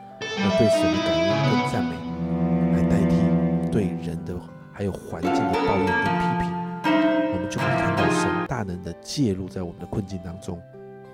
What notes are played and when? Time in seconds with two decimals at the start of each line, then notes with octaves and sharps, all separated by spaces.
0.22 A4
0.37 G3
0.50 E5
0.73 D#4
0.94 E4
1.30 C#3
1.44 B3
1.95 E2 F3
5.23 F#3 C#4 F4 A4 F5 F#5
5.53 B3 C#4 A4 A#4
5.87 A#3
6.06 F3
6.84 G3 D#4 C5 E5
7.58 G#2 C3 E3 F3 A#3
7.97 F3 D#4 F4 G4 G#4 D#5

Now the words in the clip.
而对神的感恩跟赞美，来代替对人的还有环境的抱怨跟批评，我们就可以看到神大能的介入在我们的困境当中。